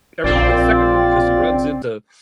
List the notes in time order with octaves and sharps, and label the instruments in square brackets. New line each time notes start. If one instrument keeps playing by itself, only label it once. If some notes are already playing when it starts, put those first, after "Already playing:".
[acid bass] A#1 [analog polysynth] C4 [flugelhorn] F4 [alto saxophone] D5